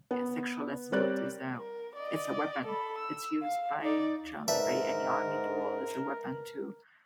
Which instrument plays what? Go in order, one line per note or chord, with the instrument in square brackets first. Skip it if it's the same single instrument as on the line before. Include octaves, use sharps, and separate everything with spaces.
[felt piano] B3
G3 C4 A#4 C#5 D5 F#6
[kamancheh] A#4
D5 D#5
A4 B5
E6
F5
D#4 D5
[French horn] G#2 [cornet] A#4 [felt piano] B4 D5 A5 [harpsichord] E5